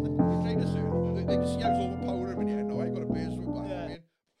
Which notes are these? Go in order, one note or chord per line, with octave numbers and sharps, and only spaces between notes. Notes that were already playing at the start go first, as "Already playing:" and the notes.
Already playing: F1 D3 A4
F2
F1
F3 B4
B3 D5
B3 F5
B3
G#3
B2
B1
D4